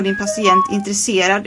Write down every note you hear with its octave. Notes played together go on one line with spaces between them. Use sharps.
G#6
D#5
C#6
G5